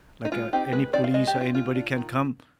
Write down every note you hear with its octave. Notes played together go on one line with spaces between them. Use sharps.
D#4
G#3 F4
C4 D#4 G4
G#3 B4
C4 D#4 D5
F5
G#3 D#5
G4
D4
F4
G#3 F4
D4
D#3